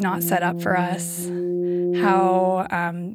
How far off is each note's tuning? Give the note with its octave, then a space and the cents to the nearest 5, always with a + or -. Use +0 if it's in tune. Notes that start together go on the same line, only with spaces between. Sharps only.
F3 -35
F3 +20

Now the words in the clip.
not set up for us, how um,